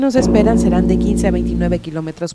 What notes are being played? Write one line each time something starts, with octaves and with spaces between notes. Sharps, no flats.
A#1 A2 F#3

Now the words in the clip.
nos esperan serán de 15 a 29 kilómetros